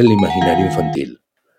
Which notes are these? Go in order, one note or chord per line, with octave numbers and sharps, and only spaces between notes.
A#5
G#5
F#5
D#3 F4 F5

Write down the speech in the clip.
el imaginario infantil.